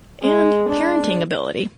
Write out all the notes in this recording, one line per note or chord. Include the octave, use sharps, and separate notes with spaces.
G#3
D4